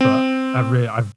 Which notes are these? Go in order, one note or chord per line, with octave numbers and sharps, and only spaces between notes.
C4